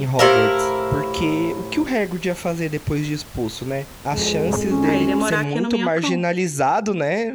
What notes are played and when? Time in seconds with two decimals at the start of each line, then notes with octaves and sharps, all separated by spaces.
0.19 A2 E4 G4 A#4 C5 F5
4.11 F2 G#3
4.70 C#4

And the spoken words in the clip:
em Hogwarts. Porque o que o Hagrid ia fazer depois de expulso, né? As chances Ah, dele morar ser muito marginalizado, né?